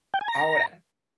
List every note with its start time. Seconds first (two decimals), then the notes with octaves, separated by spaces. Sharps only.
0.14 G5
0.21 G#5
0.28 A#5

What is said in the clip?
Ahora,